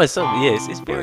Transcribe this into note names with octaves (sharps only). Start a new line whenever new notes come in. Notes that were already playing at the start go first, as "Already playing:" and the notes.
C3 E4 G5 A5 C6 D6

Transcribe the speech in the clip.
It's so. Yeah. It's, it's very.